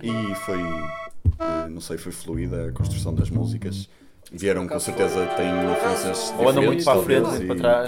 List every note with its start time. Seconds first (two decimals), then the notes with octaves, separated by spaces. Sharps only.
0.08 E5 C#6
1.40 E4
2.33 B1
2.79 D2 G2 A#2 D#3
3.35 A2 A#3 C#4
3.61 G2
4.84 F4 F#4 G#4 D5 E5 G5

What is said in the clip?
E foi, eh, não sei, foi fluida a construção das músicas. Vieram com acaso certeza, foi. têm Por acaso- influências Ou andam muito para a frente, para trás.